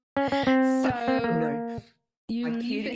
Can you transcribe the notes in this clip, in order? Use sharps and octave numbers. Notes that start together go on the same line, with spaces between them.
C#4
C#4
C4
C4
A#3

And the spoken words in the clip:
So no, you my leave it.